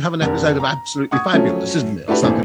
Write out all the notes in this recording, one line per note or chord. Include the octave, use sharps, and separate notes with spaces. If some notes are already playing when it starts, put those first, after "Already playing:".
F1 D3 A#4
A#5
F#5 C#6 D#6 G#6
F3 F#3 A3 C#4
A3 D4 E4 F#4 G4 B4
G#1 D#2 E3 A3 C4